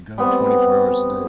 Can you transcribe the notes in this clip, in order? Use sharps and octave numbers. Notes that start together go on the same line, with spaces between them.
G3 B3 C4